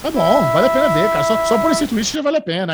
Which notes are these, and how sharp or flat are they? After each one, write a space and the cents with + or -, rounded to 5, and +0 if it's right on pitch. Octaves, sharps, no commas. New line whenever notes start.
E4 -5